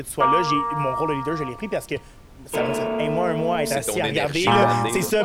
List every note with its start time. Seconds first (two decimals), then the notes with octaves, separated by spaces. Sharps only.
0.20 A#3
2.54 A#3 E4 A4 A#4
4.47 A#2 G3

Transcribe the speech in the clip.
tu sois là. J'ai mon rôle de leader, je l'ai pris parce que ça, ça hey, moi un mois à être assis à regarder là, c'est là. ça.